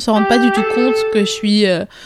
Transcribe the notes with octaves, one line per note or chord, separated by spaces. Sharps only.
G4
A4